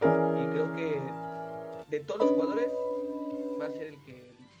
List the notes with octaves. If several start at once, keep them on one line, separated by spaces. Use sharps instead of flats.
E3 C#4 G#4 A#4 D5
C#4 D4 B4 C#5 D#5 B5